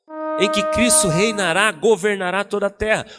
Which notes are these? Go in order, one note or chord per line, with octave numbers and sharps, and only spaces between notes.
D#4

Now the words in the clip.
em que Cristo reinará, governará toda a terra.